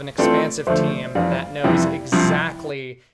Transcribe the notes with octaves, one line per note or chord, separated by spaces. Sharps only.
E3 A3 C4 F4 A4 B4 D5
D3 F3 A3 C5 E5
F2 E3 G3 D5 F5
F2 C3 E3 G3 E4 G4
C2 C3 F3